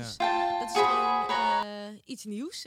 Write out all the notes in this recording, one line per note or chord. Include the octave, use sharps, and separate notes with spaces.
F4 G5 A5
F#4 G#4 C5 B5
B4 C#5 A#5